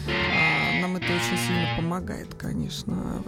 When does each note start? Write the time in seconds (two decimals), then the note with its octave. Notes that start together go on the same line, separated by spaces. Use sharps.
0.09 F#3 F4
0.30 F5 G#5
1.02 A#2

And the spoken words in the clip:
а, нам это очень сильно помогает, конечно.